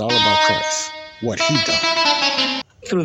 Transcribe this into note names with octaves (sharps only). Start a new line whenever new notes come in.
D#4
E4
E4
E4
E4
E4
D4
C#4
C4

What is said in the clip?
all about Christ, what He done through